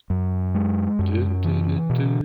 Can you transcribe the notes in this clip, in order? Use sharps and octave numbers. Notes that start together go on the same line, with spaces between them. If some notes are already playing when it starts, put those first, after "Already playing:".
F#2
G#3
F#2
E3
B2